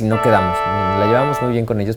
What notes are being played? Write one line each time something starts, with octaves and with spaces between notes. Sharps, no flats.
A4 D5 E5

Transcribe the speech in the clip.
y no quedamos. La llevamos muy bien con ellos,